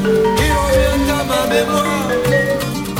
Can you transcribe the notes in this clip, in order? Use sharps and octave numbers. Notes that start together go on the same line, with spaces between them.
A4
A#5
A#5
C5
C#4
F5
D5
A#4
G3
D#4
B4
C#5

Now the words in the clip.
Mémoire